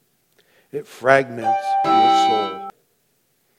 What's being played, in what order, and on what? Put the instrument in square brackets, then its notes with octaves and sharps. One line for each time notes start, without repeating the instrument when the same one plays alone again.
[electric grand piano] D5 G5
[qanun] G3 [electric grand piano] E4 E6 [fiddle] F#5 G5